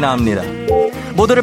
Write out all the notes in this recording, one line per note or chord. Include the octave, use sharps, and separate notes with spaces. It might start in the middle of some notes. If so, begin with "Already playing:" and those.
E4
A4 C5 G5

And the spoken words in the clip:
납니다. 모두를